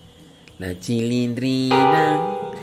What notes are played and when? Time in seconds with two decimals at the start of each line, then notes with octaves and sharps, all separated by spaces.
1.71 G4 G#4 A#4 B4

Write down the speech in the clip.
La chilindrina